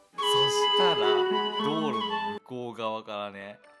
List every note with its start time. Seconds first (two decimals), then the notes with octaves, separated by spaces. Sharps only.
0.18 G#4 B5 C#6
0.61 B5
1.02 F#4 B5
1.31 G#3 B5
1.51 B5
1.59 A3 C#6
1.88 G#3 C#6
2.00 B5
2.09 A5